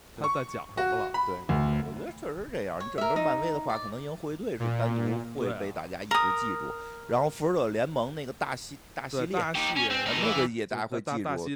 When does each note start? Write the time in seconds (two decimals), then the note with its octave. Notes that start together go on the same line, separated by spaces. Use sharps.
0.24 C#6
0.77 F#4
1.14 B5
1.49 D2
2.80 C#5
2.98 A#4 E5
3.16 D#4
3.70 D5
4.60 A#2
6.11 A#4 D#6
9.55 D#4 G4
9.77 C#4
9.91 C4
10.07 A2 D#4
10.22 E3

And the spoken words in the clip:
他在讲什么了？对对对，我觉得确实是这样。你整个漫威的话，可能银河护卫队是单独会被大家一直记住，然后复仇者联盟那个大系大系列，大戏那个也大家会记住。